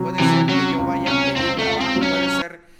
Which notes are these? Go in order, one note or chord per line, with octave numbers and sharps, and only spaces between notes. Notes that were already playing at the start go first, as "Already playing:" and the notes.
Already playing: C3 F#3
C3 E3
F#3 C#4
C#2
C3 C#4
C#2 C4
A3
C#2
C4
F#3
C#4